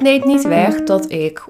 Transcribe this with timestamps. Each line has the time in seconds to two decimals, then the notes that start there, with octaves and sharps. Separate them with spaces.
0.22 C#5
0.34 C#4
0.45 D4
0.56 G#3
0.68 D#4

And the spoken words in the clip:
neemt niet weg dat ik